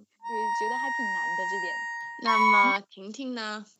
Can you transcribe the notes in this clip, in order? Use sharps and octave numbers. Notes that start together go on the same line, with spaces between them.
A#5
B5 C#6